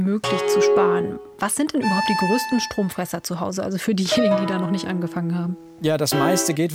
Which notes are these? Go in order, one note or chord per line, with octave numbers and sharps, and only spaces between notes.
F#3 C#4 G#4
A5
D#5
E3
C#4 E4 G4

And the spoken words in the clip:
möglich zu sparen. Was sind denn überhaupt die größten Stromfresser zu Hause? Also für diejenigen, die da noch nicht angefangen haben. Ja, das meiste geht